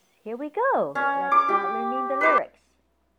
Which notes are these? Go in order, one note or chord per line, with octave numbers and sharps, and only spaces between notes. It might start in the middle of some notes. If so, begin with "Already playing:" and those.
C#4
D6
G4
B4 C5 D6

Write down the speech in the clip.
here we go. Let's start learning the lyrics.